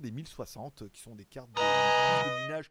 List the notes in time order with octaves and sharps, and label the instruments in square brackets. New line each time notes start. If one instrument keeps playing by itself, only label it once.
[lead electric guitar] C2 A#5 [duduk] B4 [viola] D#5 [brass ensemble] G#5